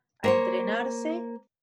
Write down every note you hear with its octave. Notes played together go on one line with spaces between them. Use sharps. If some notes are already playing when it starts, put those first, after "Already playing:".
A#3 C5 C#5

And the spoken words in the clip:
a entrenarse